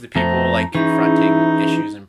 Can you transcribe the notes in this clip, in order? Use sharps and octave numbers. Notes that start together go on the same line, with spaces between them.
F2 A3 C4 A#5
E3 C#4 D#4 E4 G#4